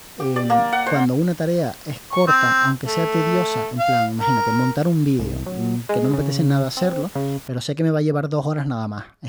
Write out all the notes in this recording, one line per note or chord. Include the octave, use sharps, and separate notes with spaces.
G4
D5
A#3
F#5
C5
C#6
C4
A3
F5
A#4
C2
F#3
G#3
C#3
C4
C#3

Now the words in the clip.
Em, cuando una tarea es corta, aunque sea tediosa, en plan, imagínate, montar un vídeo, mm, que no me apetece nada hacerlo, pero sé que me va a llevar dos horas nada más.